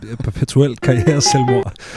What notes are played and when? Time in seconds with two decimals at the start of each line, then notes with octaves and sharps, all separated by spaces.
0.82 F4
1.07 B4
1.26 G#4
1.48 G4